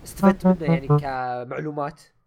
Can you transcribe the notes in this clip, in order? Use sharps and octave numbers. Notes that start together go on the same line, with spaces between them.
G3
F#3
E3
D3